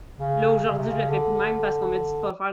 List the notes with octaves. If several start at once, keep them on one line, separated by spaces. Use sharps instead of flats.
C#3
C#3
C3
C#3
D3